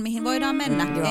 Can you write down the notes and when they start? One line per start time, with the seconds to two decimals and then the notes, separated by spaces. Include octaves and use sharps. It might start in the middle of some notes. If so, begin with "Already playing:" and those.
0.17 D#4
0.67 D3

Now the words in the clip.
Mihin voidaan mennä? Joo.